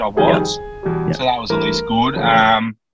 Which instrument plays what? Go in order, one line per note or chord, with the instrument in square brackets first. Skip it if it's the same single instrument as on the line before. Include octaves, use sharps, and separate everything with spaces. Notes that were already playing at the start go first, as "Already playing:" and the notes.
[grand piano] F2 C3 D#3 G3 G#4
E2 B2 G3
G2 E3 A3 A#4
E2 C#3 F3 A3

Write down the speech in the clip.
I was. Yeah. So that was at least good. Um,